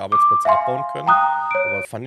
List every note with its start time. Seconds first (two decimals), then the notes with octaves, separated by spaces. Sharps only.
0.12 D6
0.45 E5 F5 G#5 C6
1.06 G5 A#5 D#6 F#6
1.51 C#5 D7